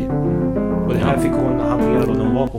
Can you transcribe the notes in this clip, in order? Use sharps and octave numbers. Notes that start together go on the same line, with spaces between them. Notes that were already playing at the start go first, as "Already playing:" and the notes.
Already playing: C4
D3
F3
C4
G#3
F2
E3
B2
E4
D4
D4
D4
A3
C3
C3
B3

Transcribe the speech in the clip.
i? Mm. Och det här ja. fick hon hantera då när hon var på